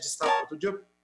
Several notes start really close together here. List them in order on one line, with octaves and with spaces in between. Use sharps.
A#4 C#5 A5